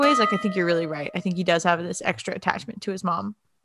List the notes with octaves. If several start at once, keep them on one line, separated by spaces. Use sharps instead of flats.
D#5 E5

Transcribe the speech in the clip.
ways. Like I think you're really right. I think he does have this extra attachment to his mom.